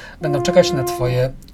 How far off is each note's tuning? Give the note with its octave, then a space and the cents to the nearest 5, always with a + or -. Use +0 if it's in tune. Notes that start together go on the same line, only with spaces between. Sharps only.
F4 +5